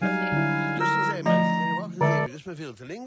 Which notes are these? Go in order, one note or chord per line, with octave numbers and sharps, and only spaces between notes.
F#3 G3 D#4 F5 G#5
D3 E4
A#4 E6
F3 A3 D#5 A#5
D3 G#3 A4 D5